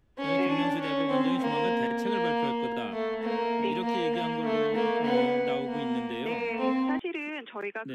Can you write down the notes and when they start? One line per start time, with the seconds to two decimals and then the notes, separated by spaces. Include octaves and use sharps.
0.18 C#4
0.49 D4
0.79 C#4
1.10 C4
1.40 A#3
2.02 A#3
2.92 A3
3.23 A#3
3.83 A#3
4.14 A#3
4.44 A3
4.75 A#3
5.05 B3
5.66 A#3
6.27 A#3
6.58 C4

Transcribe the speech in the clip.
네, 네. 김명수 대법원장이 조만간 대책을 발표할 거다. 네. 이렇게 얘기한 걸로 어, 나오고 있는데요. 네, 사실은 저희가 네.